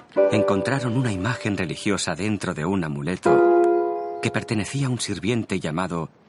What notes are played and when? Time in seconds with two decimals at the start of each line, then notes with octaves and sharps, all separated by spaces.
0.16 D4 G4 B4 D5
3.25 F4 G#4 B4